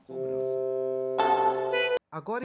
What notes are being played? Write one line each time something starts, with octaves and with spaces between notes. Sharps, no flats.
C3
F#4 A4
B4